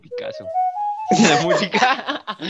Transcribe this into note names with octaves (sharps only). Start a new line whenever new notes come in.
B4
C#5
D#5
E5
F#5
G#5
A5
F#5
G#5
F#5
E5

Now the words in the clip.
Picasso. La música.